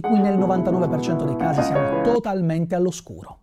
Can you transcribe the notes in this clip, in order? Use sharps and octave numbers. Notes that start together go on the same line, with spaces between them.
G#3 F#5
G#3
B2
E4
B2
B3
E4
E4
C#2 F#5
C#2 D#5
C#3 C#5
E3 B4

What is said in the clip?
cui nel 99% dei casi siamo totalmente all'oscuro.